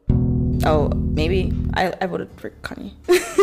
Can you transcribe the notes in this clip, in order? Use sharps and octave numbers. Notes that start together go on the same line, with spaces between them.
E1 C#2 B2